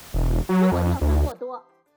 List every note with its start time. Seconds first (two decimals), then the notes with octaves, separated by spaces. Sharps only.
0.14 E1
0.49 F#3
0.72 F2
1.01 D2